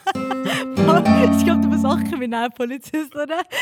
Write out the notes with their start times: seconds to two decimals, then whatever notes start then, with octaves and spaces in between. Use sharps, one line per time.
0.15 C4
0.77 D#3 E3 G3 A#3
1.05 F#2 A3 D#5 G5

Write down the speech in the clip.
Paul, ich glaube, du bist auch Kriminalpolizist, oder?